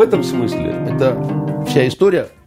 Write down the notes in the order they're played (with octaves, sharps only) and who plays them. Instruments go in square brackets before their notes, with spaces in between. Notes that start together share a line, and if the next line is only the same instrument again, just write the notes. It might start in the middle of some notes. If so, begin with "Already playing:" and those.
[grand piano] B2
[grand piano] C3 [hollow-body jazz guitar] F3
[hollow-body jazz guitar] F3
D#4
F3
[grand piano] D3
[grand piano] C3 [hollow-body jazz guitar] D#3
[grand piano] C3
[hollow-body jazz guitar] G2
[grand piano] D3
[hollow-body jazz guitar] G2 [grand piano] D#3
[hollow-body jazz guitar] G2
B3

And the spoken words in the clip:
этом смысле эта вся история